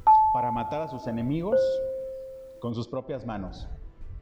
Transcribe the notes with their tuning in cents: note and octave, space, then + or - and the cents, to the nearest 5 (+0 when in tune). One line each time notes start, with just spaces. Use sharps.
A5 -20
C5 +15